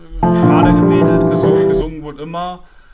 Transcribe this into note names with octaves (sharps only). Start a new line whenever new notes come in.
F3 A3
A#2 D3
D3 F3
G3
F3
E3 G3
E3 G3